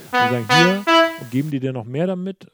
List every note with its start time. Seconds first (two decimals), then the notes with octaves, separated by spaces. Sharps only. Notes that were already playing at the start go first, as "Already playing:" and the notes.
0.14 B3
0.50 B3
0.87 E4